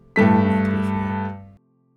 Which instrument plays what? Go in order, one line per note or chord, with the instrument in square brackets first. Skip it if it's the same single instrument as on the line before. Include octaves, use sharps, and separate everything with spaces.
[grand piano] G2 A3 B6